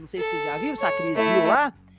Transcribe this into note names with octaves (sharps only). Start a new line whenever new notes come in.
A4
C#5
A3 E4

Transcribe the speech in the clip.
Não sei se vocês já viram, se a Cris viu lá.